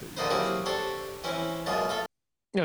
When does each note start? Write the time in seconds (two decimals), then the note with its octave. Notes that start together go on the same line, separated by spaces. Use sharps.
0.17 D3 D#3 A#3 D#4 B4 C5
0.31 F#3 A#3 C4 E4 G4 G#4
0.66 D4 G4 A4 C5 C#5
1.24 E3 C4 C#4 E4
1.66 F#2 B2 G#3 A#3 F4
1.89 F4 A4 E5